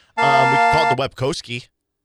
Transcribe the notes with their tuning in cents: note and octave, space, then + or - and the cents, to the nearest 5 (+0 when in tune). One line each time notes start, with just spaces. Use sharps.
A#3 +5 F5 +0 A5 +10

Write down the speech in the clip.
Um, we could call it the Webkoski